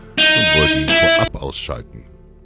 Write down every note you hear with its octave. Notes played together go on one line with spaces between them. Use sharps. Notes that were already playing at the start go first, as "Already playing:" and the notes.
D#4
E4